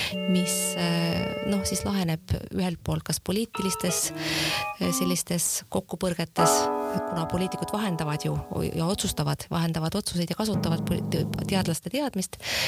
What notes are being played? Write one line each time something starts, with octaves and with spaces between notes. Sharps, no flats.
F#3 A4 D5 F7
A4 A#5 E6
G#4 A#4 E5
D#3 E4
D#5 G#5 D6
C4 D6
B3 D4 G#4 E5
A2 D#3 F#3 G#3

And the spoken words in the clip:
mis noh, siis laheneb ühelt poolt kas poliitilistes sellistes kokkupõrgetes kuna poliitikud vahendavad ju ja otsustavad, vahendavad otsuseid ja kasutavad teadlaste teadmist